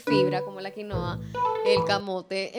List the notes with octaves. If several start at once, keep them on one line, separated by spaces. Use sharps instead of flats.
D2 D3 B4
B1 A2 E3
B4
A4
A4
B4
A2 E3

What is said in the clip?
fibra, como la quinoa, el camote.